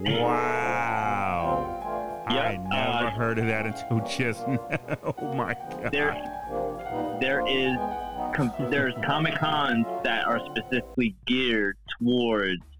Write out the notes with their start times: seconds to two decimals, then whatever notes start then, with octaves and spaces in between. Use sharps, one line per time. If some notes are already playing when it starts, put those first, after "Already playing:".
Already playing: G#4
0.08 A#4
0.14 B2 G3 B3 D#4 A4
0.24 A4
0.34 D#5
0.45 E5
0.55 C#3 F3 G#3 F5
0.66 F#5
0.76 G#5
0.87 F#5
0.97 B2 F#3 B3 F5
1.30 F#5
1.39 B2 G3 C4 F4 G5
1.81 E3 A3 D4 F4 G#5
2.23 F#3 A#3 D4 F4
2.65 B2 G3 A#3 G#5
2.93 G#5
3.07 E3 G#3 C#4
3.40 F#5
3.49 A2 E3 G#3 C#4 G5
3.71 F5
3.92 E3 G3 A#3 C#4
4.33 B2 F#3 A#3 D4 F4
4.76 B2 G#3 B3
5.17 C#3 F#3 A#3 F#5
5.60 D3 F3 G#3 B3 G5
6.02 B2 F#3 A3 D4 G#5
6.12 G#5
6.23 G5
6.33 G#5
6.43 C3 F3 A#3 D4
6.79 F5
6.86 A#2 G3 B3 D#4 F#5
7.28 D3 F3 A#3 D4 F4
7.65 G#5
7.69 E3 G#3 B3 G5
7.81 G5
7.91 F#5
8.11 F#3 B3 D#4
8.54 A#2 F#3 B3 E4 E5
8.96 D3 G3 A#3 E5
9.10 D#5
9.24 E5
9.38 C#3 F#3 A#3 F5
9.80 F#3 A3 C#4 F4
10.22 D3 G3 C4 F4 F#5
10.63 E3 G3 C4